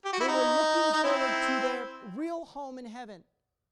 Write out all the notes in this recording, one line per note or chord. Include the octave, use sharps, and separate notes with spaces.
G4
F#4
E4
D#4
D#4
C4 E4